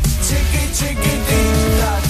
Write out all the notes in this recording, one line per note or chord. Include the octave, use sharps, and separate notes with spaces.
F#3
G#2 A3 C#5
A3 C#4 D#4 A4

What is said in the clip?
chiqui, chiquitita,